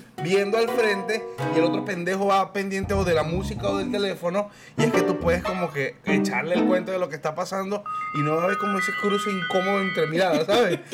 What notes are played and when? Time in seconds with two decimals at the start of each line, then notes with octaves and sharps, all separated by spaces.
0.18 F#4
0.67 A#3 F#4 B4
1.38 C#3 B3 D#4
2.83 F2
2.94 D#1
3.09 A2
3.22 D3
3.34 C#2
3.56 A#2
3.68 D4
3.82 B3
4.78 B2 A#3 E4 A4
4.93 D4 F#4 G4 A#4 C5 D5
5.20 B1 E2
5.44 D#5 A5 C6 C#6 E6
6.07 F#3 G3 D#4
6.54 A3 B3 D#4 A4
7.86 D#6
8.01 C7
8.15 D#6
8.49 F#6
8.67 F#6
8.79 B6
8.94 F#7
9.10 G7
9.25 C7
9.42 F#6
9.65 C#7
9.83 B6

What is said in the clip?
viendo al frente, y el otro pendejo va pendiente o de la música o del teléfono, y es que tú puedes como que echarle el cuento de lo que está pasando y no va a haber como ese cruce incómodo entre miradas, ¿sabes?